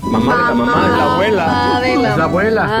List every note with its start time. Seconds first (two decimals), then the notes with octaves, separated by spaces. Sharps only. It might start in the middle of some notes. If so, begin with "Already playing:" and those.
0.02 G#1 F#2 E3 G#3 B5
0.39 A#5
0.74 G#1 F#2 E3 G#3
1.38 F#5
1.45 G#1 F#2 E3 B3 G#5
1.81 F#5
2.17 G#1 F#2 E3 B3 E5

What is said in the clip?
Mamá de la mamá es la abuela. Mamá de la Es la abuela. mamá.